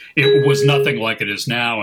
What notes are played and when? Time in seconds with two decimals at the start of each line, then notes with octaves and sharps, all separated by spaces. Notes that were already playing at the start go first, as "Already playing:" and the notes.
0.23 G#4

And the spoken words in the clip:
it was nothing like it is now.